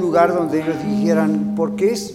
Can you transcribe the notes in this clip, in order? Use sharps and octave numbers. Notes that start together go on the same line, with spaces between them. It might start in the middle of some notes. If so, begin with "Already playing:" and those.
Already playing: G3
G4
D#4
G#3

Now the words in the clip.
lugar donde ellos dijeran, ¿por qué